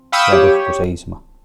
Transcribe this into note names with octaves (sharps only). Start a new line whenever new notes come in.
F5 G5 B5 C#6 D#6 E6
G4 C#5